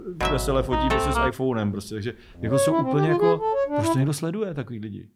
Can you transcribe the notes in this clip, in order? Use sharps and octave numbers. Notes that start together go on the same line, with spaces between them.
G#1 B2 F#3 E5
A#1 D#4
A3 C4 A4 A#5
C2
A#3
F2
C#5
E4
C4
G4
F4
G#4
A4
C#5
D4
E4
C3